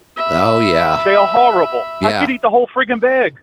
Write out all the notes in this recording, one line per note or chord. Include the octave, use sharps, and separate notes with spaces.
E5 B5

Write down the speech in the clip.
Oh yeah, they are horrible. Yeah. I could eat the whole friggin' bag.